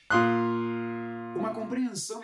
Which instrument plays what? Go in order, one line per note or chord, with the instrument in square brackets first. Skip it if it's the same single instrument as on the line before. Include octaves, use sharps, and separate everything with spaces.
[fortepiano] A#2 F5 C6 D#6 F#6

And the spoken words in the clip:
Uma compreensão